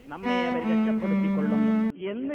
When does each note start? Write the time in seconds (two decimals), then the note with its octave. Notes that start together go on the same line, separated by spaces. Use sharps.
0.24 B3
0.63 A3
1.01 G3
1.40 A3